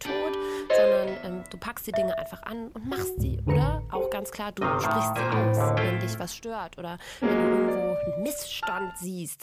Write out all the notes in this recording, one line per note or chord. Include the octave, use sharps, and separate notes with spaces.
D4 G4 A4 B4
E4 F4 A4 C5 C#5 D#5
E2 E5
E5
F#4
C#2 G#2
E2 D3 A4 B4 A#5 C#7
A1
G4 A4 C5
G1 C3 D#3 D#5 F5
A2 D#3
A#2 A#3 C4 C5 G#5
A2
D#2 D3
A3 E4 F4 G5
F#3 G#3 A#3 C#4
D5
A5 F6